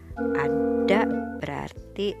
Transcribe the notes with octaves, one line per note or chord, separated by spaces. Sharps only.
A#3 C#4 A#4 B4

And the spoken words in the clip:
ada berarti